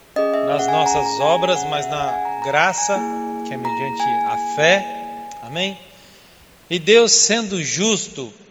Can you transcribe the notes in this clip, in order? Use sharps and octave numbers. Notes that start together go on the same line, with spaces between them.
C#4 G#4 D#5
E5
F#5
G#5
A#5
A#5
G#5
F#5
E5
F#5
G#5
A#5
A#5
A#5
G#5
A#3 E4 G#4
A#5
G#5